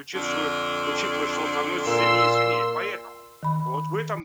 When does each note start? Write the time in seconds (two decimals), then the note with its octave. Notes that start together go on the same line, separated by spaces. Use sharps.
0.14 F2 D3 D4
1.87 A#2 C6 E6
3.43 D#3 B5